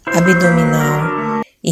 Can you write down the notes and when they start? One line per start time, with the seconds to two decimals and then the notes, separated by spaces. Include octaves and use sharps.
0.07 E4 C5
0.25 F#3 C5
0.44 A#3 B4
0.62 F#3
0.80 F#3 A#4
0.99 D3
1.18 A3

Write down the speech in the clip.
abdominal e